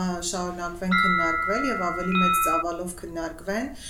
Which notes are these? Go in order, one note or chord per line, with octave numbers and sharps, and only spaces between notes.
E6 F6 B6 C7
E6 D#7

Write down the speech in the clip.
շարունակվեն քննարկվել եւ ավելի մեծ ծավալով քննարկվեն։